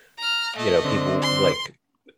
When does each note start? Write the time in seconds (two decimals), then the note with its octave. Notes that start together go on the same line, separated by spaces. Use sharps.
0.18 A#5 F6
0.56 A3 D#5
0.84 D3 C4
1.21 C6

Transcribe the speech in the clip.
you know people like